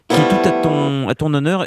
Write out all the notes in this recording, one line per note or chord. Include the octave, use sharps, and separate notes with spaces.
F3 G3 A3 B3 E4